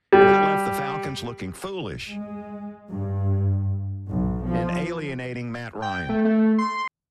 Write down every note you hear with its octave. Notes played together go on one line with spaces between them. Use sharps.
G3
G#3
G2
B1
F3
G5
A3
A3
C6